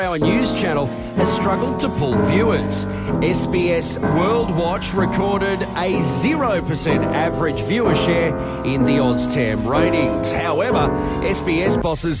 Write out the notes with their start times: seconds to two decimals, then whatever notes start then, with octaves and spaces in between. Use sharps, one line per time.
0.21 A#2 F3 A3 C4 D#4
1.16 F1 E2 B2 F#3 A3
2.12 G1 G2 D#3 G#3
3.07 E1 E2 C3 E3
4.03 G#1 F#2 D#3
4.98 C2 A#2 F#3
5.93 F2 C#3 F#3 B3
6.89 G#2 D#3 G3 B3 E4
7.84 C#2 C3 F3 A3
8.79 B2 G#3 B3 D#4
9.75 G#2 E3 G#3 C4 E4
10.70 D2 C#3 F#3 B3 D4
11.65 A#2 F3 G#3 B3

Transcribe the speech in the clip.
hour news channel has struggled to pull viewers. SBS World Watch recorded a 0% average viewer share in the OzTam ratings. However, SBS bosses